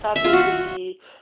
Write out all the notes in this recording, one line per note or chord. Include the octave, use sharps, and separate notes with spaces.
E5
F4
F#4